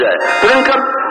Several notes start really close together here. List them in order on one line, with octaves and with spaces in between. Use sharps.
A#5 F5 D#6